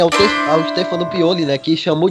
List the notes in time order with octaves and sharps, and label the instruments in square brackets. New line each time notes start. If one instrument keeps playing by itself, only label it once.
[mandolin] D4 E4 B4 C5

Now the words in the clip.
ao, te ao Stefano Pioli, né? Que chamou